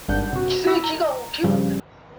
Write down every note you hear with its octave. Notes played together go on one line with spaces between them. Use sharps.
G#1 G2 D4 F#5 G6
C3 F#4
E4 B5 E6
A#5
G2 C#3 F3 G3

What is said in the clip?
奇跡が起きるんだよ。